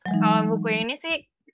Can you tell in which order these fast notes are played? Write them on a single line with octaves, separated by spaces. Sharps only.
F#3 G#3 E3 D#4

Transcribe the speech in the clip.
kalau buku ini sih